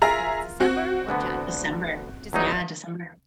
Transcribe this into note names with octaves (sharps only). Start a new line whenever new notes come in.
F4 G#4 A#4 E5 A#5
C4 F#4
D2 D3 B3
E2 F#3 D#4